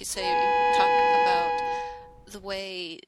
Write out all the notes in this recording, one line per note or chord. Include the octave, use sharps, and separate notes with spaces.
B4 G#5